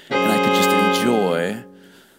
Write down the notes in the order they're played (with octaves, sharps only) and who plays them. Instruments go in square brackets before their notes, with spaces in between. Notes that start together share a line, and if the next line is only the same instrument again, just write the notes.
[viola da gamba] F#2 G#4 C5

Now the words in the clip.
and I could just enjoy